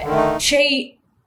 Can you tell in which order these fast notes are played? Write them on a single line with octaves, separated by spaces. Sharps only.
D3 D#3 A3 D#4